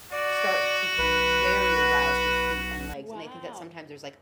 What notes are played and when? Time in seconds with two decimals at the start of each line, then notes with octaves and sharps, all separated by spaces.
0.12 F#4 D5
0.98 B1 B4